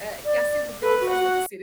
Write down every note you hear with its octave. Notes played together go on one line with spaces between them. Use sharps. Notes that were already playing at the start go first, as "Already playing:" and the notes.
D5
A4 B4
F#4
F#5
F#4